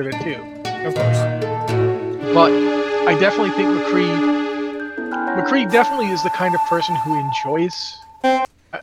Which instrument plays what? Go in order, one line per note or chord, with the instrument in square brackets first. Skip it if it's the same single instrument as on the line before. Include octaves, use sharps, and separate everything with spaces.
[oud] D4
F#4
A#2 D#3
A4
A2 E4 F#4
[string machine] D4 G#4
[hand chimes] G6
B3 C#4 E4 A4
G5 G#5 B5 C6 F6 F#6
C#5 F#5 A#5 G6 A#6
D4
[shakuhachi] A5
[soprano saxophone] C4